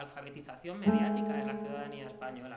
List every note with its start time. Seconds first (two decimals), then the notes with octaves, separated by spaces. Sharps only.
0.86 G#3 A3